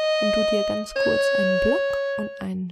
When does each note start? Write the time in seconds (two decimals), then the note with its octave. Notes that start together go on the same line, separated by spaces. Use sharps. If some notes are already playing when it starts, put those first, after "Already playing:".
Already playing: D#5
0.96 C#5